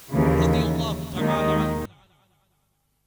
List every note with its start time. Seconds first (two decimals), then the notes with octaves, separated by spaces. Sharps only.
0.11 D#2 C#3 E3
1.14 D#2 D#3 G#3 D#4